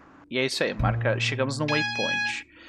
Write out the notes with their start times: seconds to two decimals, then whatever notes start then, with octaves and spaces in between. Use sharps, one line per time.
0.79 A#2
1.69 G#5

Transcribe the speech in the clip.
e é isso aí, marca, chegamos no waypoint.